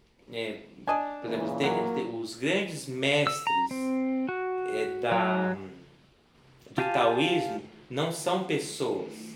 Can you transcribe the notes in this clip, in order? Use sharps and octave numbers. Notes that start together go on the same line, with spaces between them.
D4 D5 D#5 G#5 A5
A#2 C#3 E3
F#3 A#3 F#4
E6
A#5
C4
F#4
F#3
F4 G4 F5 G#5 A5